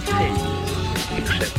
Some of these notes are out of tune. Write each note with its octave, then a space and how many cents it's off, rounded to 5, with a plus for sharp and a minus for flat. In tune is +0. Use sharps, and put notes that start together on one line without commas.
G#4 -35